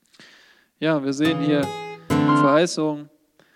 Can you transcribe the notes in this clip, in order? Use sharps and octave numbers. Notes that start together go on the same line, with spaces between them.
C#3 E3 D#6
G#4
D3 E3 A3 C4 D4
C6 F6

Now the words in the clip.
ja, wir sehen hier die Verheißung